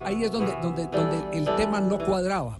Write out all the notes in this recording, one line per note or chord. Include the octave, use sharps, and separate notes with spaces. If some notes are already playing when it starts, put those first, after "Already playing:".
Already playing: C3 E3 B3 F#4
C3 E3 B3 F#4
E3 G3 D4 A4
E3 G3 D4 A4
E3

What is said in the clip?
ahí es donde donde donde el tema no cuadraba.